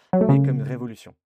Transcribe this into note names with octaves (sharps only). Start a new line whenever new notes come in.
F#3
A3
C#3